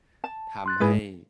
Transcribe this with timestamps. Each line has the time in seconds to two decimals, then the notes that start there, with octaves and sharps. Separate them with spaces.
0.24 A5
0.66 C6 F#6 A6
0.80 G#2 G#3 E4 G#4 B4